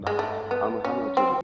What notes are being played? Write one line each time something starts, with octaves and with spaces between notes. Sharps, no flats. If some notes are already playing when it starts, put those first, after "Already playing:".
G#3
A3
B3
C#4
C4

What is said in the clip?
dollars. I don't know how much it is.